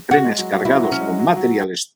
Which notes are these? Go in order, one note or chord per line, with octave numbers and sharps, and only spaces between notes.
F#4
G#3
F#3
F#3
F#3 E4
F#3
C#4
G#3
F#3
F#3